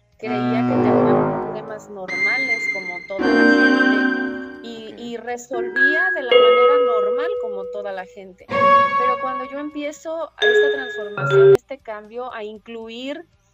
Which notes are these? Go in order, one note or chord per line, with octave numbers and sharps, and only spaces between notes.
B2
G#1
C7
A#3 C4 D4 F#4 G6
F#4
G#6
B4
C#5
G#4
C#3
G4